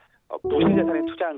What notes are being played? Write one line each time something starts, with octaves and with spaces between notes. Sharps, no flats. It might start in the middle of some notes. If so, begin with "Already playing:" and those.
F#4
A4
E3
G3
E4